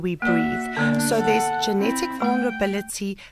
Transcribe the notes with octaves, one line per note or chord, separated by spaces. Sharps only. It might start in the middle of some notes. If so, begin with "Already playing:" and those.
A#3 F#4 D5 E5
D3 A#3 B3 D4
A4 F#5
C4 E4
A3 F#5 G5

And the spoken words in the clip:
we breathe. So, there's genetic vulnerability